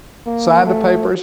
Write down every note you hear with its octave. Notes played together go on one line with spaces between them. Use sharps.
A#3
A3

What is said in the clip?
signed the papers.